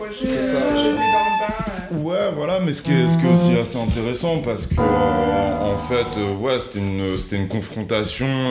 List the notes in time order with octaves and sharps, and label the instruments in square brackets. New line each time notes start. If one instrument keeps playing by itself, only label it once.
[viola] C4
D4
A5
[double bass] E3
F3
[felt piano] D#2 [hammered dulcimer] B3 [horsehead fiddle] D4 F5